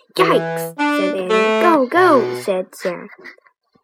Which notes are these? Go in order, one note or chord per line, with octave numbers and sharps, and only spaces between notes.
E3
D4
A3
B2